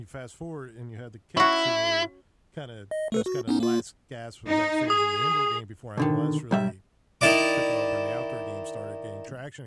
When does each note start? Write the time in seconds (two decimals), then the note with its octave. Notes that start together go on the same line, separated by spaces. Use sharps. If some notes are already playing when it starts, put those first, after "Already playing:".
1.37 C#4 E4 F#4
2.91 D#5
3.12 A3 A4 B4
3.26 F#4
3.48 B3 C#4 D#4
3.60 A#3 F4
4.47 D#4
4.90 G#4 D#6
5.97 B2 D3 D#3
6.51 B1 G3 E5
7.21 D#3 E4 D5 D6